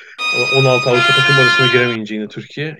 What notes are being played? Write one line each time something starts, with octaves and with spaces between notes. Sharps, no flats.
D#6
F4